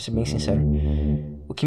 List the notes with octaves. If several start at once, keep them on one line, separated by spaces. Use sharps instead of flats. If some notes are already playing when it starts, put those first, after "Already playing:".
D2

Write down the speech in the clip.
ser bem sincero. O que